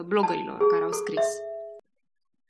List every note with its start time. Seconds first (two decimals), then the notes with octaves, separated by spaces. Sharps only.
0.23 A5
0.61 G#4
0.92 A4
1.17 E5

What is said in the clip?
blogărilor care au scris.